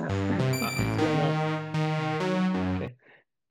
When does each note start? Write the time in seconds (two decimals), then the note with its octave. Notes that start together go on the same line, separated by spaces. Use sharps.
0.09 G2
0.39 C3
0.53 D7
0.78 A1
0.98 D#3
1.74 D#3
2.20 F#3
2.54 F#2